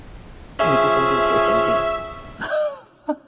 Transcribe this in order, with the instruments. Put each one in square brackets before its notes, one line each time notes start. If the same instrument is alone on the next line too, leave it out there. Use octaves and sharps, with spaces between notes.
[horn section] F3 C#4 G#4 [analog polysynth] E5